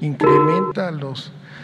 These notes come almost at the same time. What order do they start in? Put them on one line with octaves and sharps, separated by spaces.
D#4 A#4 F#4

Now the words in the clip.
incrementa los...